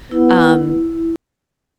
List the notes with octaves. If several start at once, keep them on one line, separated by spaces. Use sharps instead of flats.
B3 E4